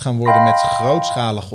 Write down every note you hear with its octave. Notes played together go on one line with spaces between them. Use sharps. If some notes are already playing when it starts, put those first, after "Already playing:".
D#5 F5 G5 B5 C6 A#6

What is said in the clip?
gaan worden met grootschalige